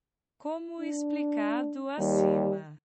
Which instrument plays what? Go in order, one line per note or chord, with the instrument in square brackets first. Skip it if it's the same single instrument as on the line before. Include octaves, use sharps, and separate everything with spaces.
[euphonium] D4
[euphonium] D#2 [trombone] G3